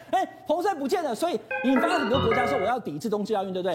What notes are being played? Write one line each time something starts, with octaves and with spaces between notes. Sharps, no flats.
C5 G#5
D#4 A4 A#4 C#5 E5
G4 A#5 F6 F#6
F#2 C3 F3 F#4 B5 D#6
G#4 C#5 F5 F#5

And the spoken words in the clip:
哎，彭帅不见了，所以引发很多国家说我要抵制冬季奥运，对不对？